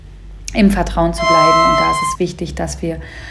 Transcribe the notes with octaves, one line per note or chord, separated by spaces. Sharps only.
E5 C6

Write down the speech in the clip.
im Vertrauen zu bleiben. Und da ist es wichtig, dass wir